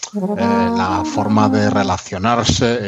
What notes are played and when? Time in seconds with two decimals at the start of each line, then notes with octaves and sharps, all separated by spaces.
0.14 G#3
0.20 F#3
0.27 G#3
0.37 A#3
0.87 D#4
1.12 C#4
1.36 C4
1.61 C4